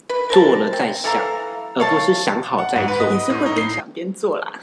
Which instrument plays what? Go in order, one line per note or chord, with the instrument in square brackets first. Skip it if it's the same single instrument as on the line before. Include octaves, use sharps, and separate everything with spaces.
[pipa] B4
A#4 C5 A5
C4
E3 A4 F5 A#5
C#5 F5 A5
[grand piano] F#5
G#2
B4
D#5
A2
D#4
C7